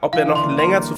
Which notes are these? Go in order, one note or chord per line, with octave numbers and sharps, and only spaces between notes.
E3 E4 F5
D3 D4
C6
A#3
A#3 C6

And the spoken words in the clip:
ob er noch länger zur